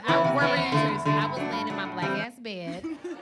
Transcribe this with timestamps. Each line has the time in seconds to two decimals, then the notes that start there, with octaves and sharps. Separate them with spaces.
0.08 E3 B3 E4
0.24 C3
0.41 E3 B3 E4
0.56 E2
0.72 D3 A3 E4
0.88 E2
1.05 D3 A3 E4
1.21 G2
1.36 F#3 A3 D4
1.53 G2
1.70 F#3 A3 D4
1.85 A2
2.02 E3 G3 C4